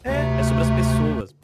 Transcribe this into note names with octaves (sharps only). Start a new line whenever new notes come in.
D2 C3 A3